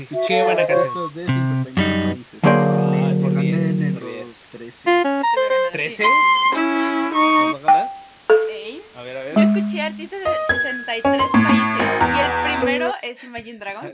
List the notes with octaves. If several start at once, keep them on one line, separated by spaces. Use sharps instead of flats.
F#4 E5
A4 F5
C5 D#5 G#5
F#4 C5 C#5 F5
C#6
C3
F#2 G3 D#4
D3 F#3 A#3 G#4 C5 D5
F4
C#4
A#5
C5
C5
C6
C#4 E4
D#4 C#6
G5
A4
G#3
D#5
G#6
C#4
C6
A2
A2
G#1
E2
B3